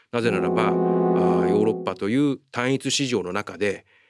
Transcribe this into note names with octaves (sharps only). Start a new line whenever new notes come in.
F3 G#3 A3 B3 C4 F#4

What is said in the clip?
なぜならばあヨーロッパという単一市場の中で